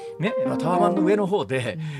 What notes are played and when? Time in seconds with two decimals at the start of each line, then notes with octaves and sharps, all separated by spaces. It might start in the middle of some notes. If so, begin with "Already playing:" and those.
Already playing: G4 A#4
0.27 C5
0.46 C4
0.50 A#3
0.66 A#3
0.73 F3 C4
0.97 D#4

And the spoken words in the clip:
ね、タワマンの上の方で、